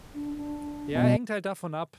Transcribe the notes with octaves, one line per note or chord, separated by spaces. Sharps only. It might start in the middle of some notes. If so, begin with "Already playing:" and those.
D4
D4
C#4
B2 B3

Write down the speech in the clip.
ja, hängt halt davon ab.